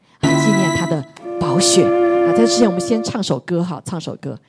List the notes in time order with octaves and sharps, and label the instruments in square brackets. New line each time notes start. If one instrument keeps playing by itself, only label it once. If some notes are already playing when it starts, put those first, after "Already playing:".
[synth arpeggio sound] D3 [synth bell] A#3 C#4 F4 [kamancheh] E4 [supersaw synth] B6
[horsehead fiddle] F4 D5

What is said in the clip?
啊，纪念他的宝血啊。在之前，我们先唱首歌哈，唱首歌。